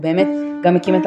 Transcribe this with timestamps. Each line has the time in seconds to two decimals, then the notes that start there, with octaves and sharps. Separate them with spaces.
0.19 D4
0.86 D#4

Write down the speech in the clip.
באמת גם הקים את